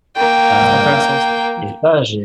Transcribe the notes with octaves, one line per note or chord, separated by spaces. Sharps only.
A#3 G5